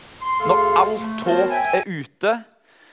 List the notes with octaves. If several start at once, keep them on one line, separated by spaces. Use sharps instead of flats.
C6
D2 C#3 A4 F5 C6
A3
B3 F#4 A#4 C5 C#5 A5
E5 G5 G#5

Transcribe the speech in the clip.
Når alt håp er ute,